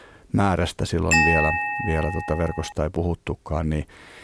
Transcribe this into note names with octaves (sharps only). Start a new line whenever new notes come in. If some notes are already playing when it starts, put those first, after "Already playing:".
G#5 A#6 E7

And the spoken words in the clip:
määrästä silloin vielä, vielä tota verkosta ei puhuttukaan, niin,